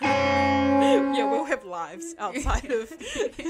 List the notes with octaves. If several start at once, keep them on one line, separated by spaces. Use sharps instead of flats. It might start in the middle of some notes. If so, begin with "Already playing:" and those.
C#4 C5 G#5